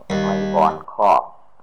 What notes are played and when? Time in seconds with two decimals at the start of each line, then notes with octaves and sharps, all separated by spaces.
0.10 D#2 G3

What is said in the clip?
ไม่อ่อนข้อ